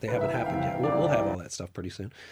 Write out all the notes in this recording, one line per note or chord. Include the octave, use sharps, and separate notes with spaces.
C2 C3 E3 B4
E5
G5
C2 C3 E3 F5
C2 C3 E3 D5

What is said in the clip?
They haven't happened yet. We'll, we'll have all that stuff pretty soon.